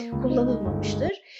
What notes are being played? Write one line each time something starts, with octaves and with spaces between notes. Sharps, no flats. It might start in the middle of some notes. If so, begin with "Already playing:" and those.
Already playing: A#3
C#2
D#4
G#3
G1
G#3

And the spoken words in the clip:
kullanılmamıştır.